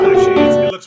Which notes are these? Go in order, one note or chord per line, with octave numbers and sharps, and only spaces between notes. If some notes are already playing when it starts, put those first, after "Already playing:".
Already playing: F#4 G4 A4
F#4
D4